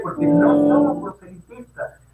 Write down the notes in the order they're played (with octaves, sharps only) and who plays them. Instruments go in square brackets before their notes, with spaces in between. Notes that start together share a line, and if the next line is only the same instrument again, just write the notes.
[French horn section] A2 D#3 F3 B3 D4